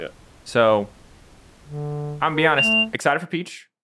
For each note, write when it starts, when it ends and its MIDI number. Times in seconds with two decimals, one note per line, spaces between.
1.64 2.19 50
2.32 2.52 70
2.57 2.85 57
2.57 2.81 101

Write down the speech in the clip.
yeah. So, I'm gonna be honest, excited for Peach.